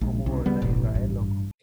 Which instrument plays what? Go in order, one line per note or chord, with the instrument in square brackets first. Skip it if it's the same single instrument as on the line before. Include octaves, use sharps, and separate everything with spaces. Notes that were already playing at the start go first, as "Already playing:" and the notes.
[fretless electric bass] A#1 G#3
C2 C#3
C#3 G3 B3
[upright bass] E1 [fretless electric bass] A1 A2
[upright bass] G2